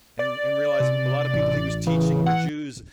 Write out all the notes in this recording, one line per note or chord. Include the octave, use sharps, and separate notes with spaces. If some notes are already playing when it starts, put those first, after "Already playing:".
D5
C3
A1
C#3 E3
F#5